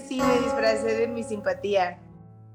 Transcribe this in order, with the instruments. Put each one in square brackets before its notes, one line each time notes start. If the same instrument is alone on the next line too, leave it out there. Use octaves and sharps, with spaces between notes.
[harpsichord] C4 C#4